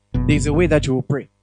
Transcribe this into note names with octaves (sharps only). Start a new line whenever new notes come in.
F#1 B2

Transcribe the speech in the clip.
there's a way that you will pray.